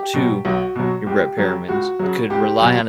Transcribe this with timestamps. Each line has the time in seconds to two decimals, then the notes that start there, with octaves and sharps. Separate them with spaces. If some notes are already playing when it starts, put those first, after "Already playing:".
Already playing: G4
0.14 B2 F#3
0.45 B1 F#4
0.75 B2 F#3
1.07 C#2 G4
1.37 C#3 F#3
1.68 C#2 F#4
1.99 C#3 F#3
2.30 C#2 G4
2.61 B2 F#3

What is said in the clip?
to your Brett Perrimans. Could rely on